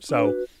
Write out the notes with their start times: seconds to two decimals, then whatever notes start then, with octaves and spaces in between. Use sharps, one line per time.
0.09 D4
0.15 B4
0.25 F#4